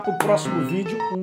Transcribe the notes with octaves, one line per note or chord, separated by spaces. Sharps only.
F#5
D#3
C3
E7
A4
A#5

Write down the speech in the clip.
para o próximo vídeo uma